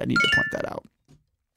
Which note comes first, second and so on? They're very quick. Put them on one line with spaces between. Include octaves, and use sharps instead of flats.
F6 C#7 F#7 F7 A6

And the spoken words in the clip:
I need to point that out.